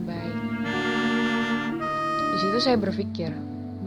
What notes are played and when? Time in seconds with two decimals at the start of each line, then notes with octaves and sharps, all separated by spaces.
0.16 A#3
0.65 D4
1.81 D#5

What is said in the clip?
baik. Di situ saya berpikir,